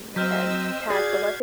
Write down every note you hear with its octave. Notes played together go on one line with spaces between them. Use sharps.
F#3 C4 D#5 E6 F6 G6 B6
F#4 G#4 D5 G#6 A6 C7